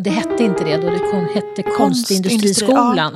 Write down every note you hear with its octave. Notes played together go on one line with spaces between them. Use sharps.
D#4
E4
G4
A#4
G#4
G4
G#4
G#4
G#4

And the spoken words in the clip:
Det hette inte det då, det hette Konstindustriskolan.